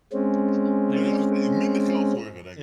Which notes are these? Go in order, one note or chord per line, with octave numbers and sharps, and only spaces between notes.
G#3 C4 C#4